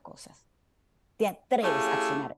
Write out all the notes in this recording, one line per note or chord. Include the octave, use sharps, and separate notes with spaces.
A3 C#4 E4 G4 G#4 F5